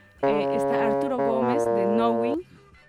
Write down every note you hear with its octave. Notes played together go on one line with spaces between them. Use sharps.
C#3
D3
C#3
C#3
C3
B2
A#2
A#2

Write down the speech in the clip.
está Arturo Gómez de Knowing.